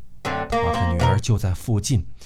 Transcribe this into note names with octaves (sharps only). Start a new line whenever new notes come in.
F#2 D3 C4
A#3
A#3 C4
B2 F4 A#4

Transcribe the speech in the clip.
他和女儿就在附近，